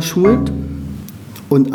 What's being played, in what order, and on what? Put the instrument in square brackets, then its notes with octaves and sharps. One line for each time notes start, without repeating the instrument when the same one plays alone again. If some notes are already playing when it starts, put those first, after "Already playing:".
[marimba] D#2 C#3 E3 G#3 C#4